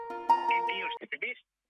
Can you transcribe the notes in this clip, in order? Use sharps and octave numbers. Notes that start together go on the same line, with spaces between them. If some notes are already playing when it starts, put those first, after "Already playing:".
Already playing: A#4
F4
F4 A#5
A#4
A#4